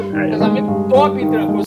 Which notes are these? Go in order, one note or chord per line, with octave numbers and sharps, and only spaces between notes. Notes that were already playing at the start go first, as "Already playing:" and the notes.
Already playing: G2
D#3
G#3
G2
G2
D#3
G#3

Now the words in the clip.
Aí casamento eu... top e tranquilo.